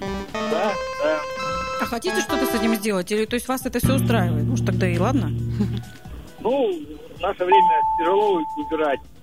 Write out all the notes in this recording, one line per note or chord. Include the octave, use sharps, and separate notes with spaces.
G3
A3 D#5
C5
C5 E6
A3 G#5 G#6
E4 G4
D2 A#2 F#3
A5